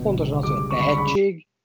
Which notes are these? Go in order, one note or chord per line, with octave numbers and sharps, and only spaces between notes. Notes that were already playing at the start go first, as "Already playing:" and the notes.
Already playing: G1 B2
C#2
G3 D6
D3 C#6
B5
C#6
C#3 B5